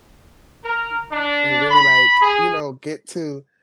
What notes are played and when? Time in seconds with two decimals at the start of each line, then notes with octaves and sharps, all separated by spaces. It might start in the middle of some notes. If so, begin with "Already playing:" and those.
0.64 A#4
1.11 D4
1.71 B5
2.21 G#4